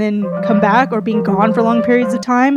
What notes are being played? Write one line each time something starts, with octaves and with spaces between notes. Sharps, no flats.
F3 C5
D5
G3
F3 D5
G3
F3 A#4
F3 G4
G3 C5
C5
D5
G3 C5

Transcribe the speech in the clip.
then come back or being gone for long periods of time.